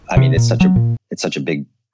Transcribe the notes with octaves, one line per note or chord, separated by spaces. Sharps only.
C3
A#2
F#3
A#2